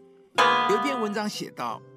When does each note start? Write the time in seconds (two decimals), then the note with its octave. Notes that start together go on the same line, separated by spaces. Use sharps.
0.38 G#3 A#3 B3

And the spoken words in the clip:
有一篇文章写到，